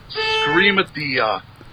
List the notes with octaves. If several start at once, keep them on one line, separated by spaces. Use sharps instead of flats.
A4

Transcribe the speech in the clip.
scream at the uh,